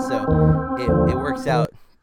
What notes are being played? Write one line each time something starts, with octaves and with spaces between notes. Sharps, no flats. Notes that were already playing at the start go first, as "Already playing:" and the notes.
Already playing: C4
D#2 D#3
D#2 D3 F3
D#3